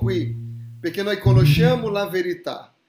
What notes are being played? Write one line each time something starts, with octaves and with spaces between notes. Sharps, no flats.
A#2
B2
C#3
D3
E3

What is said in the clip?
qui perché noi conosciamo la verità